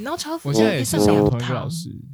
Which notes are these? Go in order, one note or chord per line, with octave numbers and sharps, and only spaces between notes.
A2
G#2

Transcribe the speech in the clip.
然后超我现在也是上同一个老师。